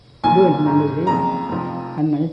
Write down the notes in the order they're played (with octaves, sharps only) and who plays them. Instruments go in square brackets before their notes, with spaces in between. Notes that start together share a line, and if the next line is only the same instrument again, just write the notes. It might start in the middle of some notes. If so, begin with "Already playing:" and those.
[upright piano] B1 A#2 F3 A#3 F4 [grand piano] G#5
[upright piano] G#2 D#3 G#3
[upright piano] F#1 F2 C#3 F3 [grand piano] A#5
[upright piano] F1 F2 F3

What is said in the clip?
ยื่นมันดูสิอันไหน